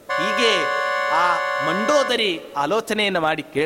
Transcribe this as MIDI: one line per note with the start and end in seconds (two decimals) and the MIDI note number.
0.09 2.08 73
0.09 2.08 74
0.09 2.08 78
0.09 2.08 84